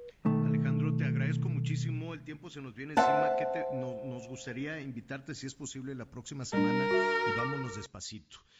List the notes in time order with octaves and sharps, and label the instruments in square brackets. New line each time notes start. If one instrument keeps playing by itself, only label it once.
[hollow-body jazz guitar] B1 D#3 A3
[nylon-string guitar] C5 E5 F#5 A5
[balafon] G3 D4 [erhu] A#4
[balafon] F#4 E5
D6